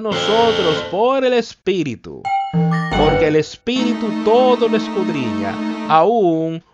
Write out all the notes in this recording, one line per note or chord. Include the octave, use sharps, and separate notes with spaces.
A4 C5
G5
E3
D6 A6 A#6
G1 F#5 G5
B4
A3 D#4